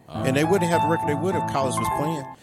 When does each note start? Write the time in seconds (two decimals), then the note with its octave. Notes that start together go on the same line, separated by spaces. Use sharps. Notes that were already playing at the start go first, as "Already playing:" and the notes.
0.15 A2 E3
0.44 A2 E3 G#5
0.58 A5
0.73 A2 E3 A5
1.03 A2 E3
1.32 A2 E3 A5
1.61 A2 E3
1.77 C6
1.85 A5
1.91 C3 E3 G#5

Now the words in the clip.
Um, And they wouldn't have the record they would if Collins was playing.